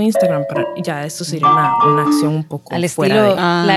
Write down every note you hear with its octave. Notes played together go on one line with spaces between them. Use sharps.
C#5 E5 F5
F4 D5 B5
F4 F#5 G#5 A#5 D6
F#5 A#5
A4 A5 D6
D4 D#6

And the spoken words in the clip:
Instagram, para, ya esto sería una, una acción un poco Al fuera de la ah,